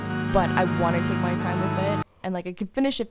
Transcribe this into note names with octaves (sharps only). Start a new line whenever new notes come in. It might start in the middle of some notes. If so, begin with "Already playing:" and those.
Already playing: G#2 D#3 F#3 A#3
F#4
G4
F#4
G#2 D#3 F#3 A#3 F4
G#2 D#3 F#3 A3
E4
D#4